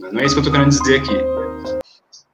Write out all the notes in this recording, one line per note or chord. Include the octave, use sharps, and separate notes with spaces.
D#2 D#3 C4 D#4 D#6
D#6
C6
C5
A#4
C5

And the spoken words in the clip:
Né? Não é isso que eu estou querendo dizer aqui.